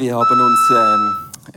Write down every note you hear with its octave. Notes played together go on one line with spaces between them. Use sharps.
E6